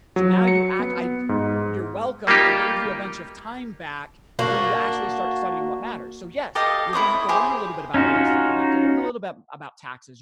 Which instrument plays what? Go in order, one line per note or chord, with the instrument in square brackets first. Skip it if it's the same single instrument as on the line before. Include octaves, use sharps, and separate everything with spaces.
[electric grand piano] F#3
C#7
B3
G#2
[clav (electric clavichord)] G3 A#3 D#4 F4 G4
[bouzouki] A#3 D4 F#4
[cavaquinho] G4 A4 D#5 F5
E4 C5 C#5 D#6
G4 G#4 C5
[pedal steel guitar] C#4 D#4 F4 F#4